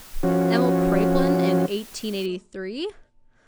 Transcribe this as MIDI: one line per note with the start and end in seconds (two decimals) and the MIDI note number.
0.23 1.66 53
0.23 1.66 61
0.23 1.66 66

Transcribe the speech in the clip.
Emil Kraepelin in 1883